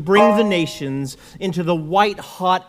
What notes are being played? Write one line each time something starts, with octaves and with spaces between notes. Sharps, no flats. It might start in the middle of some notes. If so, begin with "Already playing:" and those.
D#5 G#5 C6 D6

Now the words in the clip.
bring the nations into the white hot